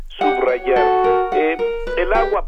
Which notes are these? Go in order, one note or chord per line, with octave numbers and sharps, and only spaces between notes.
G4 F#5
C#5
F#4
A4
A#4
F#5
A#4
B4
G4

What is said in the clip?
subrayar. Eh, el agua,